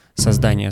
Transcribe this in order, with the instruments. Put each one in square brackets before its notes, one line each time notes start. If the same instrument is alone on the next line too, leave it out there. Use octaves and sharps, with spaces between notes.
[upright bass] C2